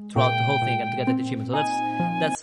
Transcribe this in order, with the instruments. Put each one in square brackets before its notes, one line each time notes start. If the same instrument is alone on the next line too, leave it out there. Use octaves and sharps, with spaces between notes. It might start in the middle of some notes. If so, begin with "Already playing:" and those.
Already playing: [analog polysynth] G#3
[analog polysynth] A#2 [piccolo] G5
[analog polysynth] A#2
C4
[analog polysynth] D#4 [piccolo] G#5
[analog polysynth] F3